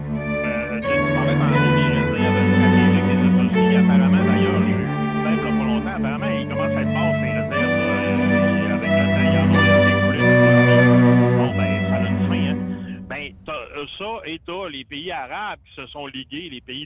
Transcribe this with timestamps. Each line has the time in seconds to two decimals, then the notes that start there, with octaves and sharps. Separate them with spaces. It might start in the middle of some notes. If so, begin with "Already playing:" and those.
Already playing: D2 D3 A3
0.18 D5
0.85 E2 D3 A3 C#5
1.51 B4
2.18 G2 F#3 B3 A4
3.52 G2 F#3 A3 A4
4.19 G4
4.85 D2 D3 A3 G4
6.18 G2 D3 A3 C#5
6.51 C#5
6.85 E5
7.51 G2 E3 G3 B3 D5
8.19 D5
8.85 G2 E3 G3 B3 E5
9.51 D5
10.18 B2 F#3 B3 D5
11.51 G2 F#3 B3 E5